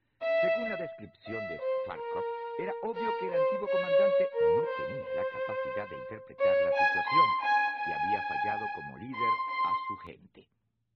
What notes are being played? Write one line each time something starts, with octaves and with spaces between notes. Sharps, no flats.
E5
E5
C5
A#4
A#4
C5
C#5
A#4
C5
C5
C#5
G#5
C6
G#5
G#5
C6
C6